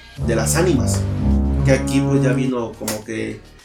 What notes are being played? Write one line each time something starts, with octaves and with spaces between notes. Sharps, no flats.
D2
G1
C#2
C#3